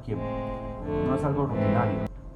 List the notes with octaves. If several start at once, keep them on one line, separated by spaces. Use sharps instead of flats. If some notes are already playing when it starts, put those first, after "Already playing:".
A2 G#3 C4
F2 D3 A3
G#2 E3 A3 C4